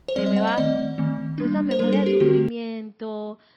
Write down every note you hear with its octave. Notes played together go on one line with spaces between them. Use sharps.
C5
G3 C4 D5
D#5
F#5
D#5
D#3 A3 C4 D5
D#3 A3 C4
G3 A#3 D4
C5
G3 A#3 D4 A#4
A4
G4
D3 A3 C4 F#4